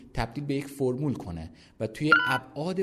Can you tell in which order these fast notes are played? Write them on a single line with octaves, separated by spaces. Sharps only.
F6 F#6 B5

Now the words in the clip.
تبدیل به یک فرمول کنه و توی ابعاد